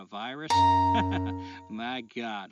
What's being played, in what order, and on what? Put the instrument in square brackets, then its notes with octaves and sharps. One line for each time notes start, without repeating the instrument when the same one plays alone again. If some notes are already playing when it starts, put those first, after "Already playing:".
[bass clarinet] F#2 [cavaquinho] A#5